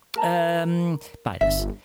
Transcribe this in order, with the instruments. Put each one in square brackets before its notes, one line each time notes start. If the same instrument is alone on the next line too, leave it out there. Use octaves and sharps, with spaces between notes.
[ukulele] A#4 A5 A#5
[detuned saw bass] G1 [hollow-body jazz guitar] E5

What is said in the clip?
Ähm, beides.